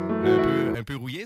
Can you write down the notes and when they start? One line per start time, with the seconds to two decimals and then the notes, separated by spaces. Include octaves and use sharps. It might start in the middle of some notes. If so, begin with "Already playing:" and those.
Already playing: F#2 E3 E4
0.09 A3
0.24 E3 F#4
0.38 E4